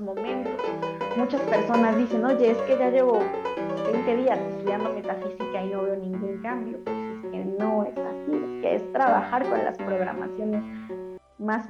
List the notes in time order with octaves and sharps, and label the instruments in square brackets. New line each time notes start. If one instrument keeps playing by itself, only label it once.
[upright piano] A4
G2 G4
A4
B4
E3 G3 A4
B4
G2 B4
B4
C#5
E3 C#5
G3
A4
B4
G2 B4
C#5
F#3 D5
D5
G2 D5
C#5
D5
F#3
F#4
F#2 G4
A4
B4
E3 G3
C#5
D5
C#5
F#2 A4
E3 G3
B2 B4
B4
C#5
F#3 D5
C#5
B2 B4
F#3
A2
F#3
A2 A4
F#3
B2 G4
F#3 C#4
B2
F#3
G2 D4
F#3 G4
A4
G2
F#3
A2
F#3